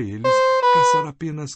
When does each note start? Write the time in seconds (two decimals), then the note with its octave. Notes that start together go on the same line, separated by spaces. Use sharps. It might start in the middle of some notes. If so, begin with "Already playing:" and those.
0.25 C5
0.62 B4